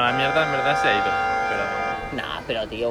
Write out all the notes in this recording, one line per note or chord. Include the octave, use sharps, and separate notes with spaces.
A3 B3 C#5 F5 G5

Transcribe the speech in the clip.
la mierda en verdad se ha ido, pero. Nah, pero tío,